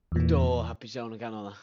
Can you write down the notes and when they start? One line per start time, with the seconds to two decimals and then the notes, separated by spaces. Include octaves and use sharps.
0.12 E2
0.16 A#2
0.20 E3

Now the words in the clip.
Do, hapus iawn yn canol na.